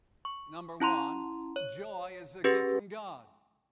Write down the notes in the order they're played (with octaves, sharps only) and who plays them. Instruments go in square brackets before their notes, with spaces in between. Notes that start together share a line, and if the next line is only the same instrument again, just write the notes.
[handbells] C#6
C#4 E4 A#5 C6
C#5
C#4 G4 G#4 B4 A6 A#6